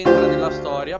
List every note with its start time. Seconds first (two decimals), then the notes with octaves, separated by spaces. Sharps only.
0.05 D2 F4 G4 C5